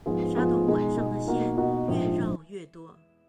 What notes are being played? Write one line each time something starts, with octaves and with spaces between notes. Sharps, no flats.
G#2 F3 B3 F4 G#4
G#2 F3 B3 F4 G#4
B2 G#3 D#4
B2 G#3 D#4
B2 A#3 D#4 F#4
B2 A#3 D#4 F#4
A#1 G#2 F3
F3